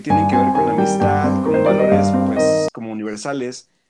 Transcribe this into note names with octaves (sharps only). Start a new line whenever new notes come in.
G2 G#5
C4 G#5
D#3 G#5
G3 G5
G2 G5
C4
D#3
C5
G3 D5
D#5
G2 F5
C4
D#3 D#5